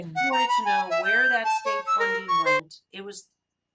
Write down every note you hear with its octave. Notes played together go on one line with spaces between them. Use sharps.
F#5
A#5
B5
G#5
E5
G6
A5
C#5
E6
A#4
C#6
C5